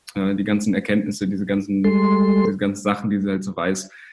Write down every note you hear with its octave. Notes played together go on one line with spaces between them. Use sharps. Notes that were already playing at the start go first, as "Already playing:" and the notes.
G3 G#3 A4 C6